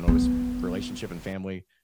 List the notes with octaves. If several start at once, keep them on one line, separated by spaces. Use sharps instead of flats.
B3